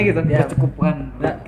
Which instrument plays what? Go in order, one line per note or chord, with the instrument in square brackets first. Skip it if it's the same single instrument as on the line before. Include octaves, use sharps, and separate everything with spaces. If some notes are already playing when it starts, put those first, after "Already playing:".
Already playing: [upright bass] A#2
[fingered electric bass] D#3
C3
C3
F3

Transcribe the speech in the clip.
gitu. Ya. Kecukupan. Nah,